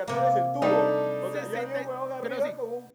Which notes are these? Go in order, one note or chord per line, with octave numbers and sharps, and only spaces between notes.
C3 A#3
G3 A3 D4 D#4